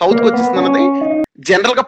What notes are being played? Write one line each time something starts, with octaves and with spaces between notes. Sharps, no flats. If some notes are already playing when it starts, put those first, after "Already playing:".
A#3
B3
C#4
D#4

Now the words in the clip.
సౌత్కి వచ్చేస్తుంది అన్నది జనరల్గా